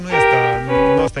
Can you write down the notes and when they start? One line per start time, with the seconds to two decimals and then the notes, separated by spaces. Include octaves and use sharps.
0.10 G4 A#4
0.68 C#4 B4